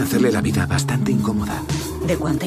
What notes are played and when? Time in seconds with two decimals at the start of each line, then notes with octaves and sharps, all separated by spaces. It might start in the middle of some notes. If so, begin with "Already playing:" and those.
Already playing: C#4
0.12 G#3
0.42 C#3
0.72 C#3
1.01 G#3
1.31 D#2
1.61 D#2
1.90 D#2
2.20 D#4